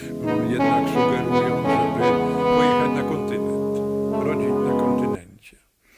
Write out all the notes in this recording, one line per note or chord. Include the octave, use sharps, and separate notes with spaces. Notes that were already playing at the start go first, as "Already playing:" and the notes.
Already playing: E2 C#3 E3 G#3
B3 D#4
A3 C#4
B3
B3
A3 C#4
B3
B3
F#2 C#3 G#3
A3
B3